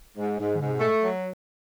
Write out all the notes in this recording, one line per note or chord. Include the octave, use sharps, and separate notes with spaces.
G#2
G#2
G#2
A3
F#3